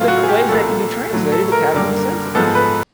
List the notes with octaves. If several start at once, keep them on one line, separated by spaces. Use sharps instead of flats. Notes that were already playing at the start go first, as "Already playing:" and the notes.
Already playing: A2 F#3 A3 C4 F4
F#4
G#4
G4
C2 A#2 F3 A3 A4
A2 F#3 A3
A4
A#4
F#2 D3 G3 A#3
G#2 F3 G#3 B3 A4
B4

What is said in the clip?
different ways that can be translated to capture the sense of it.